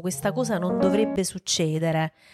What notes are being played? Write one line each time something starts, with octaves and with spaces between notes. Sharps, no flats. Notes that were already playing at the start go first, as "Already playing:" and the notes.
C#3
D#3
G#3
A#3
C#4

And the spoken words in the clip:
Questa cosa non dovrebbe succedere.